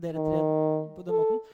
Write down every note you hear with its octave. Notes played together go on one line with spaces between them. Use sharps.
D#3
A4